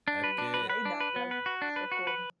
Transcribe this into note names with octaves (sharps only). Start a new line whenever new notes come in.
D4
B4
D4
B4
B4
D4
B4
B3
B4
F#4
D4
B4
F#4
B4